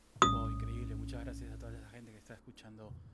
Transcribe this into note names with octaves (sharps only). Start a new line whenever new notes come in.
A#1 A2 C#4 D#6